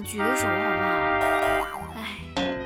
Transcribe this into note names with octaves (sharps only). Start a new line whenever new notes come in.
D#4 G4 F5